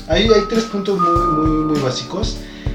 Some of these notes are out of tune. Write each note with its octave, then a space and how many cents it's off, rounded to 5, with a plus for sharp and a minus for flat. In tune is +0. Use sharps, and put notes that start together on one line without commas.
D#6 +45
D#6 -25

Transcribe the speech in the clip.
Hay tres puntos muy, muy, muy básicos.